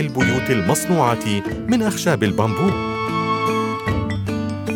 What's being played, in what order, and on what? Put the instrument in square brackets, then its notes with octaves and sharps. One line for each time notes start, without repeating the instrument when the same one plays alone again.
[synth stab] F#2 [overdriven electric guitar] D#4 [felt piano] F#6 C#7
[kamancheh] A4 C#6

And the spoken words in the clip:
البيوت المصنوعة من أخشاب البامبو.